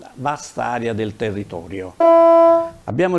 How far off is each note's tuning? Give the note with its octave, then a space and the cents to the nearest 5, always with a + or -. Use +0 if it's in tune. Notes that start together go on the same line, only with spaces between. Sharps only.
E4 +20